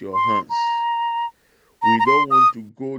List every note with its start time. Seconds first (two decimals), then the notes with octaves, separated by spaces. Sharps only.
0.14 C6
0.50 A#5
1.82 A#5
1.99 A#5
2.06 C6
2.31 D#6